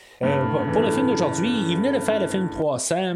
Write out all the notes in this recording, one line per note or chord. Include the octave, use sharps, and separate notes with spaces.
G2
A2
C#3
E3
D3
E3